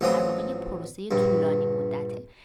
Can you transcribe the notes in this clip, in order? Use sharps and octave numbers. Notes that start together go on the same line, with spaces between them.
A1 F3 F#3 C4 D#6
A#1 G2